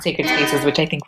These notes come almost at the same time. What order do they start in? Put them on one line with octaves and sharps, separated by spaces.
D#4 B3 G4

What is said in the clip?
sacred spaces, which I think